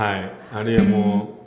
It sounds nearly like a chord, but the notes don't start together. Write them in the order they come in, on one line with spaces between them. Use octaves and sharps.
G3 A#3 G#3